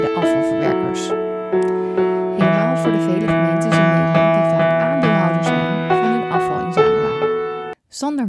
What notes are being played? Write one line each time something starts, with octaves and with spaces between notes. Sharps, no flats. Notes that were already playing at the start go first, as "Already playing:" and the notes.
Already playing: E4 A4
E4
F#3
A4
F#3
F#3
E3
E4
E3
E3
E3
E3
E3
B3
F#4
F#4
A4
A4